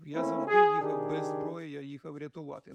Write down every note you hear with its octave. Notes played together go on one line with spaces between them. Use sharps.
A3 A#3 C4 C#4 E4
G#4
D#3 D4 G4 G#4